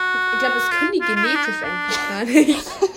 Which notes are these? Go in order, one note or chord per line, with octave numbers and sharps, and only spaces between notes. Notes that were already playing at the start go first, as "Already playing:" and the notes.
Already playing: F#4
F4
F4
F4
D#4
D4
D#4
D4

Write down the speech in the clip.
Ich glaube, das können die genetisch einfach gar nicht.